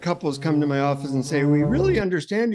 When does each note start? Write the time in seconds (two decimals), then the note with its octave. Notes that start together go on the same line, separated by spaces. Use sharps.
0.24 C#3
1.29 D3
1.66 C#2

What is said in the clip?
couples come to my office and say, we really understand